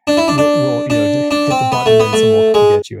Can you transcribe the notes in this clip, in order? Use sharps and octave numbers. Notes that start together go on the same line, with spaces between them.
D4
E4
D4
D4
D4
D4
C4
B3
A3
B3
A3
G#3